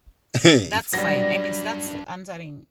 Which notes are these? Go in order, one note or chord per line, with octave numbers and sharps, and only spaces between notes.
F#3 G3 D4 B4 A#6